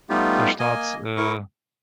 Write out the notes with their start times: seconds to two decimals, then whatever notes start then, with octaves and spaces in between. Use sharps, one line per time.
0.09 G3 A3 B3 D#4 F4 G4
0.59 A#3 D#5 G#5
1.17 E4 A#4 C#6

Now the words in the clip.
der Staat äh,